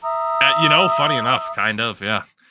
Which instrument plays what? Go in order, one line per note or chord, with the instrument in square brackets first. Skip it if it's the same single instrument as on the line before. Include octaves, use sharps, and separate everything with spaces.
[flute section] E5 A#5 D#6 E6